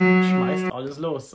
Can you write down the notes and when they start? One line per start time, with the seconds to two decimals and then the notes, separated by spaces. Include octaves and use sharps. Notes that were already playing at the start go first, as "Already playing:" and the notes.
Already playing: F#3
0.32 F#3